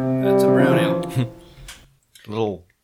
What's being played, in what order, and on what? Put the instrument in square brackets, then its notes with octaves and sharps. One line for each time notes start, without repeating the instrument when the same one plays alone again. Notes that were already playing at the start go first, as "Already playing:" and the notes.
Already playing: [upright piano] C3
[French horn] G3
[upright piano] C3
[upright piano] C#3 [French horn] F3
[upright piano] E3